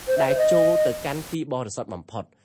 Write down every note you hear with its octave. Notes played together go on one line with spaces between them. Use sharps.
C5
E5
C5
D#5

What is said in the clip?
ដែលចូលទៅកាន់ទីបរិសុទ្ធបំផុត